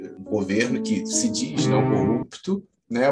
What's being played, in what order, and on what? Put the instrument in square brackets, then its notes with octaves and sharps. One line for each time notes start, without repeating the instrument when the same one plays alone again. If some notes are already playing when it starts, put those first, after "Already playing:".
Already playing: [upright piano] C#4 F#4
C#4
A3
D#4
[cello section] C3 [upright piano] D#3
[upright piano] D#3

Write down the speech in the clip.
um governo que se diz não corrupto, né?